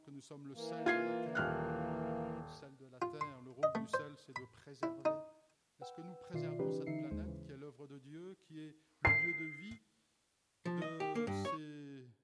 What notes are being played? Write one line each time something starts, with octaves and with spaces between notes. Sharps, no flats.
E3 A#3
F4 G#6 C7
D#1 F6 F#6
F4
C6
D#5
A3
C5
B5
E4
D#4
B4 F#5 G5 E6
B2 D#3 F4 D5 E5 C7
C#3 E3 C#4 D#4 G4 B4
D3 E3 D#4 E5 C7 C#7
D#2 G#3 C5
C#3 E3
C7
F3
D#5
G4
A#3
G2
C#5